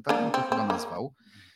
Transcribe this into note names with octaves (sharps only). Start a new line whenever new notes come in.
A#3 D4
C4
C4
A#3